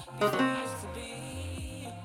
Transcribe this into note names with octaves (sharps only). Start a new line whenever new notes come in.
G#3
G4
F#3
C4